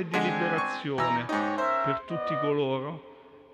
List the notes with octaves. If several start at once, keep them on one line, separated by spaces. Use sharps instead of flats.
D3 G#3 C4 D4 G#5
C#6
E2 A#5 E6
G#2 D#4 G4 C#5
C#4 A#4 C5 E5
B3 D5 D#5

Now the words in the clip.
e di liberazione per tutti coloro